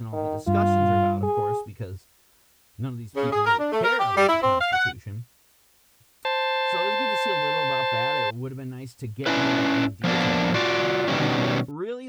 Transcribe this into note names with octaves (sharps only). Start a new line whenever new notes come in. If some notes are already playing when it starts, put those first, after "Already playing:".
D#3
G2 F4
G#4
C#3
G#4
A#4
D4
A3
A#4
G4
G3
E4
C4
F5
F#5
C5 A5
C#4 D4 E4 B4
F3 A#3 B3 D4
F4 F#4 D5
B2 D#3 G3 C#4